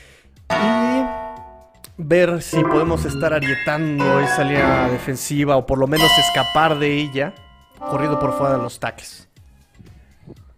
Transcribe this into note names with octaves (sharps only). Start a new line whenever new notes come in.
B3 F#4 A#4 E5 A5
D#3 E4 C5
E4 F4 G4
D#2
C#3 F6
G#6 A#6 C7 E7
C#3 F#3 B4 B5 C6 E7
F#4 G#6
E1 C2 F3 C#5 A5 C7
F5 B5 C6
C4 D4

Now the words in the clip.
Y ver si podemos estar arietando esa línea defensiva o por lo menos escapar de ella corriendo por fuera de los tackles.